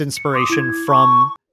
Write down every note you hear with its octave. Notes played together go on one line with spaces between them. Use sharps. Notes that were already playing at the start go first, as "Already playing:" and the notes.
C#7
C6 D6 D#6
E4 G#6
A5 C#6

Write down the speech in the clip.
inspiration from